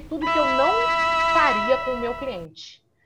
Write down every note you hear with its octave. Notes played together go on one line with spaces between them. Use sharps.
E5 B5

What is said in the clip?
tudo que eu não faria com o meu cliente.